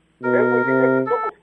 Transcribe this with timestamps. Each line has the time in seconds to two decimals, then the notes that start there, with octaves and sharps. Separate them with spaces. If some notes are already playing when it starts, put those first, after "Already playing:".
0.23 B2 A#4
0.65 C3
1.06 A4